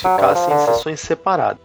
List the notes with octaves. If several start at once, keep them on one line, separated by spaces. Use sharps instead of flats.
F#3
G2
F3
D3
A#2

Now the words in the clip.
ficassem em seções separadas.